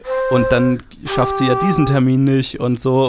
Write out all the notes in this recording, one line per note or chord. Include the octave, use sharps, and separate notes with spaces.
C5
G4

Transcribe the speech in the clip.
Und dann schafft sie ja diesen Termin nicht und so.